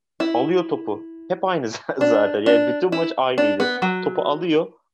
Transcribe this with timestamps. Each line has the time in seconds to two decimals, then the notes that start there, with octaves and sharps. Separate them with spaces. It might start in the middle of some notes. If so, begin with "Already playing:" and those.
0.20 E4
2.01 D4
2.46 D4
2.92 E4
3.38 D4
3.60 B3
3.82 F#3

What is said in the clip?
alıyor topu. Hep aynı zaten. Yani bütün maç aynıydı. Topu alıyor,